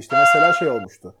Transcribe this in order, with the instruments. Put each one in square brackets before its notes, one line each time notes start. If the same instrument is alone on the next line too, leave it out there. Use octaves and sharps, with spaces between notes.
[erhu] F5